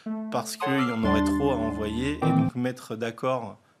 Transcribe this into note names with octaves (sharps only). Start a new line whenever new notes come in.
A3
A4 C#5 F#5 A5 C6 D#6
D6 E6 F6 C7
D#2 G3 D4 C6 A6
A#2 D#3 E3 C4 G5 D6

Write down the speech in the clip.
parce qu'il y en aurait trop à envoyer. Et donc, mettre d'accord